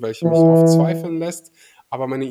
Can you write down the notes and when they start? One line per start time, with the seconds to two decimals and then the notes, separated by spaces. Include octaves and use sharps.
0.23 E3